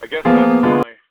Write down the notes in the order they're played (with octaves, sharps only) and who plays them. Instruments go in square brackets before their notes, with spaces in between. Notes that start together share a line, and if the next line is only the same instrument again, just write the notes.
[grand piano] F3 A#3 F4 G#4 [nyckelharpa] B3
[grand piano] D3 G#3 B3 F4